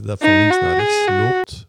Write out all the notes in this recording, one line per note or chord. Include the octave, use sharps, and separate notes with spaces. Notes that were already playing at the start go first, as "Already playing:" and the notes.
D#4
F#4
G#4
F#4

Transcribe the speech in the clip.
dat van links naar rechts loopt,